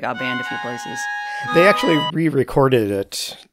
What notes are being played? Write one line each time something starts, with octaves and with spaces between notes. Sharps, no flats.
F#5 C6
G#5 A#5
B3 D#6
D#5 B5